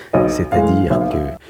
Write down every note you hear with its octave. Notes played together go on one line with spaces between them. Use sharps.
B1 D#5
A2 E3 G#3 F5
B1 E5
F5
E5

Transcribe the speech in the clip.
C'est-à-dire que